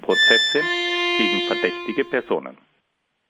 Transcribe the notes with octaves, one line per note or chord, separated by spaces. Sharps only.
A6
F4